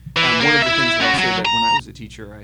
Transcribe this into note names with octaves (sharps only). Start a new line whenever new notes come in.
E3
A#3
E4 E5
C#4 F#4
F#3
A#5